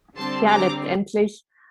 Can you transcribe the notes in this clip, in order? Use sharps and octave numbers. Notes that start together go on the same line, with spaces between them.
D3 G3 C4 A5 C6
A#5 D6